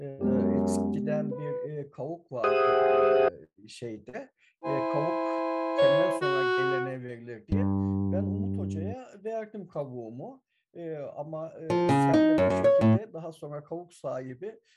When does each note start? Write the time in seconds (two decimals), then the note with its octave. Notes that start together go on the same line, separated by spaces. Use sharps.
0.21 F#2 G#3 B3 G4
1.32 B4
2.44 G4 G#4 C5 E5 F#5 D#6
4.64 E4 C5 G#5
5.78 C#5
6.22 F#4
7.52 G2
11.70 F3
11.89 C#3
12.13 D#4
12.38 F#2
12.50 F#2
12.64 C#5
12.81 A2